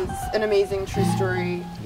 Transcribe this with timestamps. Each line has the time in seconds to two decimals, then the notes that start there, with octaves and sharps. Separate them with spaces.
0.09 G5
0.22 F#5
0.94 A#2 F3 G#3 G5
1.09 G#5
1.37 G#5